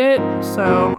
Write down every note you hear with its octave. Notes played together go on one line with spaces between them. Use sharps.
G#2 F3 C4 D#4 A#4
F2 C3 F#3 A#3